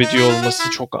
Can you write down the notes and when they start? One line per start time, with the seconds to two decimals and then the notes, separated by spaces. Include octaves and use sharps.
0.02 D#4
0.16 E4
0.29 F4
0.42 F#4
0.60 E4